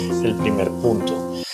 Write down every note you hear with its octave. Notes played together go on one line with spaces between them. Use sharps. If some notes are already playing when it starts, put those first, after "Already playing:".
Already playing: F2 F3 A#4
F4
F2 C4
F3
C4